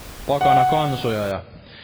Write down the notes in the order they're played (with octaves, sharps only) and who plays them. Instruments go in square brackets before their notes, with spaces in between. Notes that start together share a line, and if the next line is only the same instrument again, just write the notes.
[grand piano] F#5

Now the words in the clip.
pakana kansoja. Ja